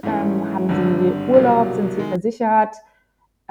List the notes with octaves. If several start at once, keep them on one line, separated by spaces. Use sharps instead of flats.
G#2 E3 A3 C#4
G#1 G2 D3
C2 B2 F#3 A#3
D#3 G#3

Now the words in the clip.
Ähm, haben sie Urlaub? Sind sie versichert?